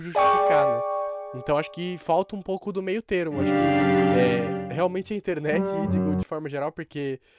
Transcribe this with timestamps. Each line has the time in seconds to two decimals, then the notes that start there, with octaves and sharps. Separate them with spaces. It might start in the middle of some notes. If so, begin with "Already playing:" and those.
0.15 G#4 D5 G5 C#6
3.34 F#2 C#3 D4 G4 F5
5.50 G3
5.87 F#2